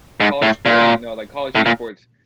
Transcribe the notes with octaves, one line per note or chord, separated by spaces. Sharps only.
G#2
A2
A#2
A2
A#2